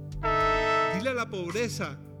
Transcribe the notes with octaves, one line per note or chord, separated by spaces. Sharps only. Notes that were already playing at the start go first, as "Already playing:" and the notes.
D#4 A4 E5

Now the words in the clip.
Dile a la pobreza,